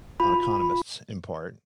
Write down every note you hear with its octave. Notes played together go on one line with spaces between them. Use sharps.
F4 B5